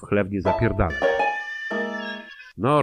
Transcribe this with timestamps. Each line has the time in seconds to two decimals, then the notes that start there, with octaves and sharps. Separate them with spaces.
0.45 E4 E5 A5
1.02 A#4 C#5 G5
1.19 G#5
1.71 G#3 A#3 E4 A#4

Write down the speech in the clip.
chlewni zapierdalać. No,